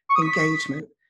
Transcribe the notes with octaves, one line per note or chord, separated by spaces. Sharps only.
C#6
D#6
B6